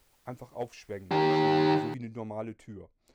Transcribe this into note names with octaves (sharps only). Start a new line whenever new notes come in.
D#3 G4